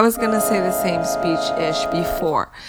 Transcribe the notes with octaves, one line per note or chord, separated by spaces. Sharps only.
E2 C#3 A3 G#4 D#5 F5